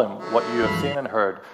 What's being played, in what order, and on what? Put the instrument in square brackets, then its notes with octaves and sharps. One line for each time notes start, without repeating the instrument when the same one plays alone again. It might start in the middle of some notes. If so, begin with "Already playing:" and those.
[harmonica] F#3 A3
[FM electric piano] G2 E3 G#3 [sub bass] F3 [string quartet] F5 B5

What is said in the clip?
him what you have seen and heard.